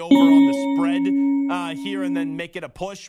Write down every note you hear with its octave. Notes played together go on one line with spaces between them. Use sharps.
C#4 A#5